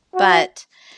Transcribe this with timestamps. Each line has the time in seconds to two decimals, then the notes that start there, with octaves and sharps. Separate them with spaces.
0.15 F#4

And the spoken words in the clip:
But